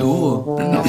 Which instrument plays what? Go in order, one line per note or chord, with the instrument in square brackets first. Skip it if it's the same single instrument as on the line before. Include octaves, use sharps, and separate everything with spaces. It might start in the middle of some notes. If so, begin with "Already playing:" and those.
Already playing: [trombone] C3
D3